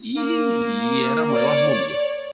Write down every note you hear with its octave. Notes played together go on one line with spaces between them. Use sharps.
A#3
C#5 D5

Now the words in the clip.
E, e era a maior harmonia.